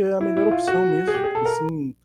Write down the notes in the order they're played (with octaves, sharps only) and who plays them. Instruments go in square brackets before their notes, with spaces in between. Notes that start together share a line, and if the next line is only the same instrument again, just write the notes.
[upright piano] E4
E4
F4
F#4
G#4
G4
G#4
A4
A#4